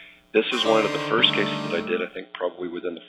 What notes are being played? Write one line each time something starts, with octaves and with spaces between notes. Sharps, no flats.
C4 F#4
D3 D#3 C5 D5
D#3 G3 A3